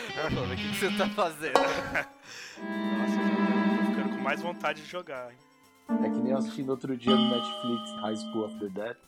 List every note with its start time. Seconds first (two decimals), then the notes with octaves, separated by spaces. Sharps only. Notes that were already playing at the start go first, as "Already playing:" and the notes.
0.10 G4
0.29 C3
0.43 F#2
0.57 G#3
0.72 G3
0.88 G#3
1.55 C#4
2.59 G3 G#3 A#3 D#4 E4 G4
5.89 A3 A#3 D4
7.07 A3 D#6 F#7 G7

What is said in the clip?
Eu falava, o que, que você tá fazendo? nossa, já, já tô ficando com mais vontade de jogar, hein? É que nem eu assisti no outro dia no Netflix, High School of the Dead.